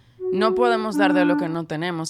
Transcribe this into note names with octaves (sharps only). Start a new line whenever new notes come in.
F#4
D4